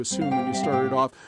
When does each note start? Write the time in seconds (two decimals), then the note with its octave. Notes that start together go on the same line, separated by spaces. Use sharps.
0.11 G3 C4
0.21 F5
0.31 C3 G4 G5
0.52 G3 C4 E5
0.63 F5
0.72 A2 G4 G5